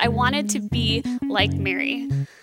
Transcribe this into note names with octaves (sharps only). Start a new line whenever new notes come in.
F2 C#3 G#3
F2 C#3 B3
C#4
B3
C#4
F#2 C#3 C#4
C#3